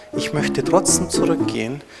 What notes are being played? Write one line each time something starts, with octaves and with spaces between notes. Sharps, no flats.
A3 D4
C#2
C#3 E3
E2
C#3 E3 A3
A2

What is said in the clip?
ich möchte trotzdem zurückgehen,